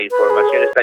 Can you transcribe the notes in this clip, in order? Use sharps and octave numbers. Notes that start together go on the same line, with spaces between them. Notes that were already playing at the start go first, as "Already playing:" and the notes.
B4
G#4
C#5